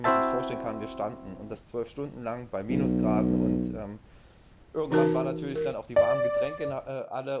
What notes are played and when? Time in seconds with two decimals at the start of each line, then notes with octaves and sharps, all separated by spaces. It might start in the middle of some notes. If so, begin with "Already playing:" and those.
0.04 C4 E4 F#4 C5 E5 A5
2.70 B1
4.91 E3 D#4 F#4 A#4 A5
5.55 A#4
5.96 D5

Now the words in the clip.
man sich vorstellen kann, wir standen. Und das zwölf Stunden lang bei Minusgraden und ähm, irgendwann waren natürlich dann auch die warmen Getränke äh, alle